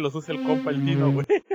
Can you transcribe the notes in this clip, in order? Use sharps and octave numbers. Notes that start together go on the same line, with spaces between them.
C4
C#3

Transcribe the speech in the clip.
los use el compa el Tino, güey.